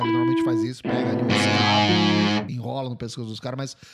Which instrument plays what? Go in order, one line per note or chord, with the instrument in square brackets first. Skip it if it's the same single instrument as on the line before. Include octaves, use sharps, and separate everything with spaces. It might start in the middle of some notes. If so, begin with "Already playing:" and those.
[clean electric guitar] E4 B5
A2 C3 B3
[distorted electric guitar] G#2
[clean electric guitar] F3